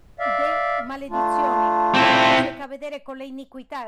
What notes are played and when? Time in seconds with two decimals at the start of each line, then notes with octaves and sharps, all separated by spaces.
0.19 D5 E5 F5
1.10 A3 D4 F4
1.94 C4 E4